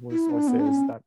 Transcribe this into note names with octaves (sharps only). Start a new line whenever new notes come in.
E4
D4
B3
D4
C#4